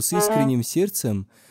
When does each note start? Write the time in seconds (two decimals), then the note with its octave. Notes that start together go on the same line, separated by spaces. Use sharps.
0.13 G#3
0.28 A3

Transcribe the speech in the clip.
с искренним сердцем,